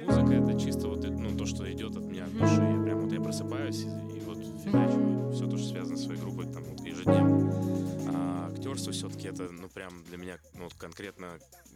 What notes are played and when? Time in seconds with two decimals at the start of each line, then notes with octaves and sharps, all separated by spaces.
0.08 E2 B2 G#3 C#4
2.40 G#2 D#3 A3 E4
4.73 B2 G#3 C#4
7.06 G#2 D#3 F#3 C#4